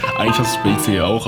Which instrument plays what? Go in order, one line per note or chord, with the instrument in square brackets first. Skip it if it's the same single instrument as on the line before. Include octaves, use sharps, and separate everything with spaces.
[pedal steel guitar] C5
A3 F4 A5 D#6 G6
E4 A5
D#3 F#4 G4
D5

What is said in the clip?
Eigentlich hast du es bei ICE auch,